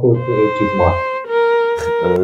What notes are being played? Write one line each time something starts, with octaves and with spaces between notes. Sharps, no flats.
C5
A#4
A#4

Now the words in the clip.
fost uh, cizmat. Uh,